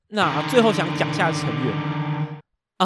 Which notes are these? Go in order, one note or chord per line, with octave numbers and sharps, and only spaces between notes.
D3 D#3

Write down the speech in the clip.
那最后想讲下成员呢、啊？